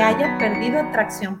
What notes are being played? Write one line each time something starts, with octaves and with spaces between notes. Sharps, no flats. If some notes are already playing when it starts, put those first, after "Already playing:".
Already playing: D#3 F#3 G#6 A6
F#3
B3 B6
F#3 C#7
D#3 C#7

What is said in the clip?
haya perdido atracción